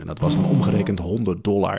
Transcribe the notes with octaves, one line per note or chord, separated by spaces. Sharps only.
D#3 F3 F#3 D4